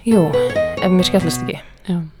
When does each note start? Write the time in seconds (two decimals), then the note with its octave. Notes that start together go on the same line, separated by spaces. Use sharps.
0.11 B2 A4
0.33 B2 B4
0.50 C#5
0.55 E2 D#5
0.77 E2 C#5
0.99 B2
1.21 B2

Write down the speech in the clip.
Jú, ef mér skellast ekki Já.